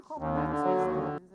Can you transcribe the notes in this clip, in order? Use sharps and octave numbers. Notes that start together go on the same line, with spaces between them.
D#2
D3
D3
F#3
D#2
D3